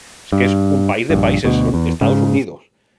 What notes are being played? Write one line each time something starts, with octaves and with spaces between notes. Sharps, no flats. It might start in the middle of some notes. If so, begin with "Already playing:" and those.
G2
A#1 G2
D2 B2
E2
G#2 C#3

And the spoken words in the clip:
es que es un país de países, son Estados Unidos,